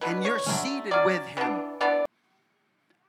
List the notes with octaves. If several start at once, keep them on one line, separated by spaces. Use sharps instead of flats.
B2 F#3 B3 D4 B4
C#5
D3 F#3 A3 C#4
F#3 C#4 D5
E3 B3 D4
E3 B3 D4 D5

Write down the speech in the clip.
And you're seated with him.